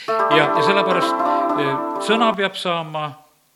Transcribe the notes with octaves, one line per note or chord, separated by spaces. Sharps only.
A3 A4
G3 G4
E4
D4
A3
G3
C4
E4
E4
D4
D4
G3
G3